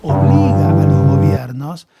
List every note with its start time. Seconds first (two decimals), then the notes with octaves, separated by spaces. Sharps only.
0.09 G2 C#3
0.50 D3
0.65 E3
0.78 D3
0.90 C#3
1.23 D3